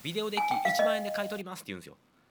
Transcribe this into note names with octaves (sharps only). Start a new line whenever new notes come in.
G#5
G5
F5
D#5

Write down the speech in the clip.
ビデオデッキ1万円で買い取りますって言うんですよ。